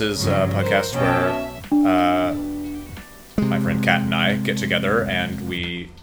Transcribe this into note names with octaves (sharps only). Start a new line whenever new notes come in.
G2 C#3 F3 F#3
A#4 C5
B2 C#4 G5 A5
E5
D4
C3 G#3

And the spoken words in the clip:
is a podcast where uh, my friend Kat and I get together and we